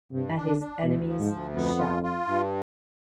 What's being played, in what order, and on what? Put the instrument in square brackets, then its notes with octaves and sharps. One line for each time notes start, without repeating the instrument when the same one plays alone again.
[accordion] G2 [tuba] C3
[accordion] D4
[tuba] D3
[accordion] D4
[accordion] D2 [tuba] B2
[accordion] F3
[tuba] G#2
[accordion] D2
[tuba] F2 [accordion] B3
[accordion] F4
F4
G2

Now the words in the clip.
at his enemy's shell.